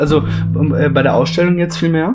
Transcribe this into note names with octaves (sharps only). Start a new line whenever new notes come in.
G#1 E3